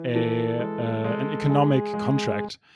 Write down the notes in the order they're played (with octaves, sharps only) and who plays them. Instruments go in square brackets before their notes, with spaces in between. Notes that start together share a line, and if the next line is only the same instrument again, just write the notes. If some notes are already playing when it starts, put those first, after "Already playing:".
Already playing: [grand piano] E3
[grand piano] E3 [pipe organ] A4
[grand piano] G#3
G#3
[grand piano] G#3 [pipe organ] G#4
[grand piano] G#3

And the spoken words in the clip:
a uh, an economic contract.